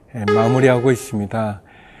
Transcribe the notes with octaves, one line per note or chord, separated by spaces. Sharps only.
G#4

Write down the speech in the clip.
마무리하고 있습니다.